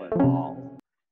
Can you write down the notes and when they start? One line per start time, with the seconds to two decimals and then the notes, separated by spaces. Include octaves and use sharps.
0.12 A3
0.16 F3
0.20 C#4
0.24 C3